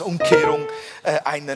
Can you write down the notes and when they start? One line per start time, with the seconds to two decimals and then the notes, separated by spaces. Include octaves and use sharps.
0.20 D#5
0.32 A#4
0.43 A4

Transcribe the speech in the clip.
Umkehrung äh, einer